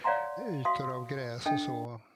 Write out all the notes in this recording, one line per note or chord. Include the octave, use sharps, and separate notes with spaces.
C#5 D5 F5 F#5 A#5 C6
F#4 F5 C6 D#6
D4 A4 D#5 G5